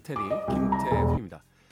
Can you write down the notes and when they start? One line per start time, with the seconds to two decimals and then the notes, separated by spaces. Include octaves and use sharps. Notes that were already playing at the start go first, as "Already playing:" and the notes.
0.16 D6
0.30 D#5
0.48 C2
0.72 A#5
0.91 E1